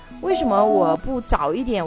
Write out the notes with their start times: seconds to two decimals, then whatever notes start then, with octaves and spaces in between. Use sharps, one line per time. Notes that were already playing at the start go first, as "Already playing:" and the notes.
0.11 B3
0.30 G4 E5 F#5
0.50 B3
0.57 E5 F#5
0.70 D4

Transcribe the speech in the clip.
为什么我不早一点？